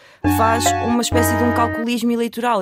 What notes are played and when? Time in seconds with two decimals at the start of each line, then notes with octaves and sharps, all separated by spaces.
0.24 F#2 D4 F#4 G#5 A5
0.66 F5
1.12 F#2 D#4 E4 G#4 A#4